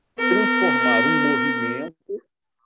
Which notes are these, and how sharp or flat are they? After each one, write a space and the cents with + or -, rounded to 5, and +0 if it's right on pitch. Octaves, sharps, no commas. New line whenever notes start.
B3 +30 A#4 -25